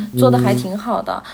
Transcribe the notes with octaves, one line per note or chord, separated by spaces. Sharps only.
B2